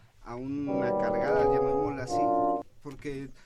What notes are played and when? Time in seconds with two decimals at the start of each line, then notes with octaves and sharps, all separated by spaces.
0.66 D#2 B2 F#3 G3
1.27 C#3 B3 G#4
2.08 F#2 D4 F4